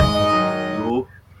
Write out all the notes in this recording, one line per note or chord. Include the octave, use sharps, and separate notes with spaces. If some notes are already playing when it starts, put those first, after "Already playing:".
Already playing: G#2 D#5
D#3 F#3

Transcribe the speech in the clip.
noch so